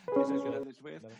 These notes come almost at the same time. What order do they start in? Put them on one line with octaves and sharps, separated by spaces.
B4 G#4 C#4